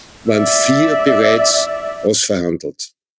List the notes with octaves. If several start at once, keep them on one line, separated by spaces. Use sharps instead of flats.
D5 E5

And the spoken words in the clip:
waren vier bereits ausverhandelt.